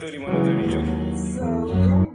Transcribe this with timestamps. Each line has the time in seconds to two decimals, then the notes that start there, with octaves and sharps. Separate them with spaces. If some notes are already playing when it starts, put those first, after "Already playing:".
0.28 C#3 E3 F#3 G#3
0.66 D#2 F#3
1.41 E2
1.70 A1 F#2 F#3